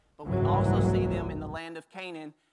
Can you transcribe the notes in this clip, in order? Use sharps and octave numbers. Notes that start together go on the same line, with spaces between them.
F#1 C2 G#2 E3 F#3